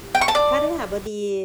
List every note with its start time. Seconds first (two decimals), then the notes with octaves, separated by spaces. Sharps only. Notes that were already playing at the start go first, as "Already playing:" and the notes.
0.15 G5
0.21 C#6
0.28 A5
0.35 D5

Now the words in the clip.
คฤหบดี